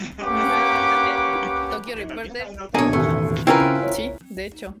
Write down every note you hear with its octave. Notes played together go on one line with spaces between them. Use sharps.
A#3 C#4 G4 B4 F#5 D6
A#1 B2 D3 A#3 G#4 A4 C#5 D#5
E1 A1 D#2 A3
C#3 C4 C#4 E4 F4 A#4 B4
C#5